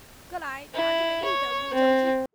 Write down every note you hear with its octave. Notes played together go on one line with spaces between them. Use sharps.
E4
C#5
C4